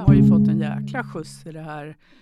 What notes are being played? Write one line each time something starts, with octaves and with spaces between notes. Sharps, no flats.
C#3 G#3